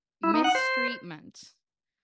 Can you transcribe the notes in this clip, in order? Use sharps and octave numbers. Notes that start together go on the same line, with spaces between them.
E4
D#4
F#5
C5